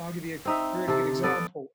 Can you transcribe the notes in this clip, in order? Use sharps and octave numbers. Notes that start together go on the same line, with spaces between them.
C4 D#4 E5
C3 A4
B3 A4 D5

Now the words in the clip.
I'll give you a really good example.